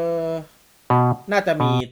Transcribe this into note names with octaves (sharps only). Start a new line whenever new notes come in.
B2
B2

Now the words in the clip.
อน่าจะมี